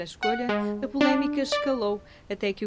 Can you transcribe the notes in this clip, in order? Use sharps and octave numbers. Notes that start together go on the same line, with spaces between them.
F#5
G#3
D4
D5